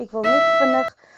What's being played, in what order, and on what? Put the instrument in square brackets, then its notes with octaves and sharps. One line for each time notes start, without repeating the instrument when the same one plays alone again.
[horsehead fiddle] E5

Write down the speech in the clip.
Ek wil net vinnig